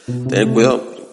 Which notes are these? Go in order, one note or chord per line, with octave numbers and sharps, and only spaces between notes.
B2
C3
A3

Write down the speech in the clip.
tener cuidado.